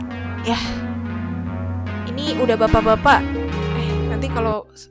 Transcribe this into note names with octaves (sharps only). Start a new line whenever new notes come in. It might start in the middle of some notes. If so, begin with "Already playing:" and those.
Already playing: F#2 B3
A#3
F3 G#3
A#3
F#2 B3
F3 G#3
F#2
F3 G#3
F#2 D#4
F3 G#3 D#4
D#2 C#4
A#4
D#3 F#3 G#4
A#4
D#2 G#4
D#3 F#3